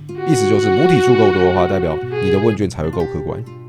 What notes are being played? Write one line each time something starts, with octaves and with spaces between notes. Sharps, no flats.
F#4
G#4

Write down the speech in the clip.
意思就是母体数够多的话，代表你的问卷才会够客观。